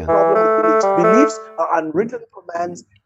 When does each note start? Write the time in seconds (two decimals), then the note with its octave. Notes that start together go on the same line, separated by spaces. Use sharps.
0.08 E3
0.35 A3
0.63 A3
0.83 G3
1.03 A3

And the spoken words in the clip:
the problem with beliefs. Beliefs are unwritten commands